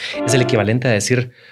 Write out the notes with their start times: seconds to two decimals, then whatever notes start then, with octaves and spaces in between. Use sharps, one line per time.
0.14 G3 D4 F4 D5
0.29 E5
0.43 E5